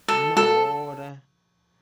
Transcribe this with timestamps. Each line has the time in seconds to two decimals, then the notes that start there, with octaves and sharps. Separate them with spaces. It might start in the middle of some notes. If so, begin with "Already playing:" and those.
0.08 A4
0.37 A4